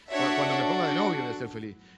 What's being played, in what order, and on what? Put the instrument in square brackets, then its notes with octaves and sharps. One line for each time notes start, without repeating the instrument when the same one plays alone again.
[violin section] D4 F#4 A4 C#5 E5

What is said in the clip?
Cuando me ponga de novio voy a ser feliz.